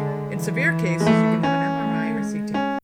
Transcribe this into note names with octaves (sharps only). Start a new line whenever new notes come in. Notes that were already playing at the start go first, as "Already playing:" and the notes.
Already playing: D3 G#3
E3
G#3
A3
C#4
A3
G#3
C#4